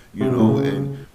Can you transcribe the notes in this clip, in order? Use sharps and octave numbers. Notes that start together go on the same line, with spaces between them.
C3
B2
A2
C#3